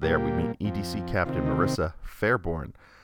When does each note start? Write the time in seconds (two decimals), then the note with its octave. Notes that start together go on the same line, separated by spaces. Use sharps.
0.02 A#2 G3 A#3 G4
0.64 F2 F3 C4
1.25 C3 D#3 C4 F4
1.46 D#4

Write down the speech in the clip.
There we meet EDC Captain Marissa Fairborn.